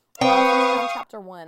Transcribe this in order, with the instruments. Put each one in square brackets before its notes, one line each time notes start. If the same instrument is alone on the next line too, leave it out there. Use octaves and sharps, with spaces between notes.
[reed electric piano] C4 C5 [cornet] B4 [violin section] F5 C#6 D#6 [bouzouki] G5